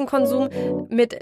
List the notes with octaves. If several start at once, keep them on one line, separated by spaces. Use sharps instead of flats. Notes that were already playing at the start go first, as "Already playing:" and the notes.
G#2 G#3 C#4 C#5
F#2 D3 F#3 B3 D4 B4